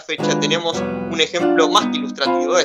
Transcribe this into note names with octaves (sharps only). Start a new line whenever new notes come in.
D#3 F#3 G#3 D4 F4 B4
C2 F2 F#3 G3 B3 C#5
F#3 D4 F4 D5 F#5
G3 B3 D#4
C4 F4 C5 F5 G#5 B5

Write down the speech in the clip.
fecha tenemos un ejemplo más que ilustrativo de